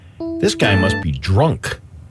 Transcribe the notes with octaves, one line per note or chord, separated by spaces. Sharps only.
E4
E2 G2 E3 A3 A5